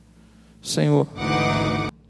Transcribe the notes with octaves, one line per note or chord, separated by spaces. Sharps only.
G#1 D2 E3 D#4 F#5 D6